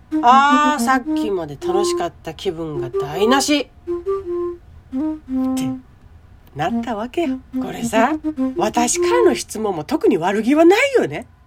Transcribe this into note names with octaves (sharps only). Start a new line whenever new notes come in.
D#4
A#3
C4
C4
A#3
C4
D#4
F4
F4
G4
G4
F4
G4
F4
C4
D#4
C4
A#3
C4
C4
A#3
C4
D#4
D#4
C4
F4
D#4
F4